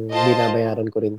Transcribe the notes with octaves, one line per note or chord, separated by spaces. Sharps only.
F4 C5 D#5 A5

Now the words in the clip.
binabayaran ko rin.